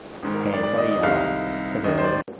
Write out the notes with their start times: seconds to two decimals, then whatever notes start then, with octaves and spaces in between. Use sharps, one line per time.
0.23 G#1 G#2 D#3
0.34 A#4
0.53 D5
0.63 D5
0.78 D#5
0.91 D#5
1.03 C2 C3 D#3 F5
1.12 D#5
1.21 F5
1.84 D#2 D#3 D#5
1.98 C5
2.04 D5